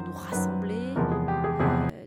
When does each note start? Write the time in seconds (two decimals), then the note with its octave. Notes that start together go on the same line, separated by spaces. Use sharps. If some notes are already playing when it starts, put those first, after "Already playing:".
Already playing: F#2 D#3 F#3 C5
0.32 F#2 D#3 F#3 B4
0.96 E2 C3 F3 G#3 B3 A#4
1.12 G#4
1.28 G4
1.44 G#4
1.60 E2 C3 F3 G#3 B3 G#4